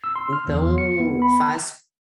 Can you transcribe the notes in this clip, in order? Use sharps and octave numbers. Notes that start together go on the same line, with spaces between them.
E6
C6
F6
E2
C#7
B3
B5